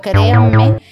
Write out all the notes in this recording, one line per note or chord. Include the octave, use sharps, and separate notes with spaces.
G2
A2
A2